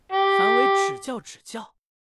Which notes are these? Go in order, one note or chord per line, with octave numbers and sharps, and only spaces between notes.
G4